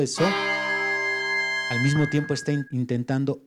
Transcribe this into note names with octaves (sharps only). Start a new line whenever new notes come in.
C3 G3 D#4 C6 G#6